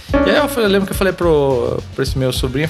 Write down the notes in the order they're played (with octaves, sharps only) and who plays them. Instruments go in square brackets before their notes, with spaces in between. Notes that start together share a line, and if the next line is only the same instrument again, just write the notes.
[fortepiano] C#4 D4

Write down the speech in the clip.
E aí eu, falei, eu lembro que eu falei pro, pro esse meu sobrinho, eu